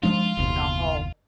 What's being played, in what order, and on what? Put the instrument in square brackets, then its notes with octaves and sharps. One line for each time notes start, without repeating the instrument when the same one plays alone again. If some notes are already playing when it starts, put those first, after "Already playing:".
[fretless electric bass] F3 G#3 D4 [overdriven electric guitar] F4
[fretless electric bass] F#1 D#2 B2